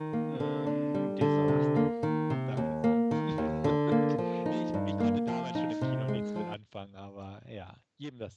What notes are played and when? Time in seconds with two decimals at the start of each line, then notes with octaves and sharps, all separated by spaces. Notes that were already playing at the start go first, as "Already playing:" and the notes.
Already playing: D#3
0.13 A#3
0.40 D3
0.67 D4
0.94 G3
1.21 D3
1.48 C3
1.76 A#3
2.03 D#3
2.30 C3
2.57 D#2
2.84 A#3
3.11 D#3
3.38 D#2
3.64 D3
3.92 A#3
4.18 F3
4.46 D#4
4.74 G2
5.00 A#3
5.28 F3
5.55 D#4
5.81 C3
6.08 G#3
6.36 F3